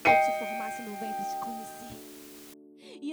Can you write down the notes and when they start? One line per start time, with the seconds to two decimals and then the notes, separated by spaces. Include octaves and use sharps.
0.05 D#5 G5 C7 C#7 D#7